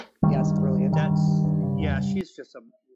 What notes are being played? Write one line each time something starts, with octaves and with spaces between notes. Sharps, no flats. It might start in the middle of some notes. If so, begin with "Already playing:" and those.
G2 D#3 G3
G2
G2
G2
G2 D#3 G3
G2
G2
G2
C#3
E2